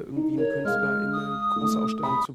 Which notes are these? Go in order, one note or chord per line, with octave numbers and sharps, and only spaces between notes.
D#4
A#4 C#5
G#3 F5 F6
D#6
A3
B5 D#6